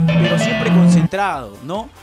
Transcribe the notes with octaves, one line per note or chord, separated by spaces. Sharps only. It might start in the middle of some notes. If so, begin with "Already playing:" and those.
Already playing: E3
D5
A3
D5
C3 E5
F3
E3